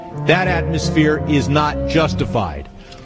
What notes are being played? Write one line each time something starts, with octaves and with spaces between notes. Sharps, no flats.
D3
D#2 C#3
D3 F3
F2
C2 C#4
G1 F#3